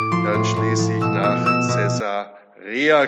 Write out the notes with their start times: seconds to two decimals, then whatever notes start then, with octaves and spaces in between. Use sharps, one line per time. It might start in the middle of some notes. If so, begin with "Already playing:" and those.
Already playing: A2 D6
0.11 F3 C6
0.34 A2
0.56 A2
0.79 F3
1.01 B2 E6
1.23 B2 E6
1.46 B2 E6
1.69 B2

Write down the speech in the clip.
dann schließlich nach Caesarea